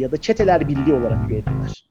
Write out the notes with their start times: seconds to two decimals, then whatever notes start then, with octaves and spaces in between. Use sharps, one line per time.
0.39 G#1
0.75 D2
1.10 A#1 G#2 B2
1.46 G#1 C3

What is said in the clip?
ya da çeteler birliği olarak gördüler.